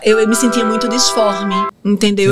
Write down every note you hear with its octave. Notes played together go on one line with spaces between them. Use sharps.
G4 F6
E4 F6
E6
B4
E4
G4
E4
G4 D6
E4
C6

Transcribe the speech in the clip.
Eu, eu me sentia muito disforme, entendeu?